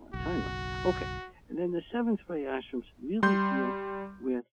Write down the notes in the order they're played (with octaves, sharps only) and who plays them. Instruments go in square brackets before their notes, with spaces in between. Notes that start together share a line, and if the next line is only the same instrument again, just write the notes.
[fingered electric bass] F#1 B1 [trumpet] F#4
[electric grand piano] G3 C6 G6